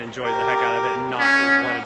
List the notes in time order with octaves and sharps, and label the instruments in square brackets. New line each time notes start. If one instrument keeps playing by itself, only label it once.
[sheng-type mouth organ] G4 A#4 D6
[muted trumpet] C#4 [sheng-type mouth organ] F#5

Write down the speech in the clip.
enjoyed the heck out of it and not wanted